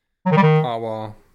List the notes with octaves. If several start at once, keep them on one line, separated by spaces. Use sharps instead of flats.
F#3
D#3
G3
D#3